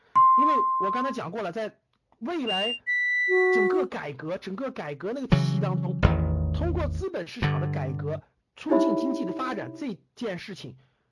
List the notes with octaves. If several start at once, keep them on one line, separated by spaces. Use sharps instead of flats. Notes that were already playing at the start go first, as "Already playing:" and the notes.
C6
F7
B6
F#4
C#3 E3 F#3
A1 E2 D#3
G2 D3
D#4 E4 G4 C#5 E5 B5